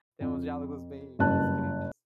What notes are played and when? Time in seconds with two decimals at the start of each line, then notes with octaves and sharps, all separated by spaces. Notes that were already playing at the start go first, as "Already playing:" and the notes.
0.21 F2
1.19 F#1 G2 A5 F#6